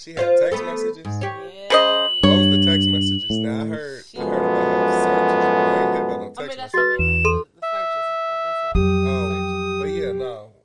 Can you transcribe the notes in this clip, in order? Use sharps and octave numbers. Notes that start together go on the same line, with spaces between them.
F4 C5 F5
A3 B3 A4
G#2
G4 C#5
C#3 C5 D#5 F#7
G2 C#5
A2
F#2 F3 G#3 B3 F#4 A4
F#4 B4 A6
E2 E7
A4 C6
E5
F2 F#3 G4 D#6